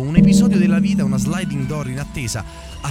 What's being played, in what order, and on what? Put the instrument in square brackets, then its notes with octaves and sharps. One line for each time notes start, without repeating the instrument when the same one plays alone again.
[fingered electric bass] D#3 G3 A3